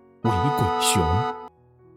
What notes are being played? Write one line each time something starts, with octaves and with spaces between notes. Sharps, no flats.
B3 A4 B5 D#6 E6 F#6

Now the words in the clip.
为鬼雄。